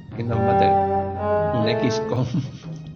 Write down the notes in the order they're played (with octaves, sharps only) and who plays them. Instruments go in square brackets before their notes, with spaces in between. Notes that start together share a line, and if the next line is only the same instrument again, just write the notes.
[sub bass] G#2
[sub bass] F#2 [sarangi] G3
[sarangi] G#3
A3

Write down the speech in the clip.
Kingdom Battle un XCOM,